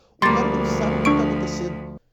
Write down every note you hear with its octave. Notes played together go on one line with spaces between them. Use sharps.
D2 F3 G3 A#3 C6 A6
D4 C#6 D7